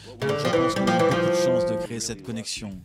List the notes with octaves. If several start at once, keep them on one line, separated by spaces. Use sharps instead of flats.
C#3
D3
F3
E3
G3
F3
E3
F3